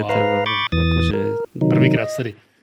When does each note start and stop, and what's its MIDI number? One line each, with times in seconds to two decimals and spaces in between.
0.09 0.44 71
0.09 0.44 77
0.09 0.44 82
0.46 0.67 83
0.46 0.67 85
0.46 0.67 86
0.46 0.67 91
0.46 0.67 93
0.72 1.10 40
0.72 1.10 52
0.72 1.10 87
0.72 1.10 93
1.14 1.44 70
1.61 1.96 48
1.61 1.96 51
1.61 1.96 54
1.61 1.96 63
1.97 2.18 75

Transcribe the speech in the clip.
Wow. To, akože, Prvýkrát sedy.